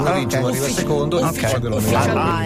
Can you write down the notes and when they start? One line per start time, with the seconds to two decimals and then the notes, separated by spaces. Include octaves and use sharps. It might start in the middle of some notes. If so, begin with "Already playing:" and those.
Already playing: C2 C3 F3 C4
0.75 F1 F2 D3 F3 A#3
1.86 G1 G2 F3 C4
1.97 A#3
2.09 G3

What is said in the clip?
uno vince, uno arriva Uffici- secondo, ve lo medagliano Ah,